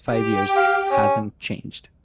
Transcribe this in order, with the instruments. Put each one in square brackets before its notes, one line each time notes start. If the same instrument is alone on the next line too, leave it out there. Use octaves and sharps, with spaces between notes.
[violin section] G4
[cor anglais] F5
C#4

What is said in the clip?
five years hasn't changed.